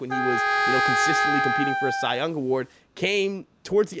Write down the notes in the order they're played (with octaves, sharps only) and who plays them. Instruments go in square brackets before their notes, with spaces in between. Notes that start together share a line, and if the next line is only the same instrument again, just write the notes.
[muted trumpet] G#4 [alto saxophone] G5